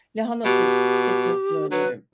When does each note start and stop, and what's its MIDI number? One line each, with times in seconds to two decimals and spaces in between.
0.45 1.32 47
0.45 1.66 67
1.71 1.86 54
1.71 1.90 71